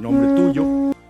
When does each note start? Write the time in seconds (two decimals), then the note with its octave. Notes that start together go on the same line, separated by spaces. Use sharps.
0.09 C#4
0.56 C#4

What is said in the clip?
nombre tuyo,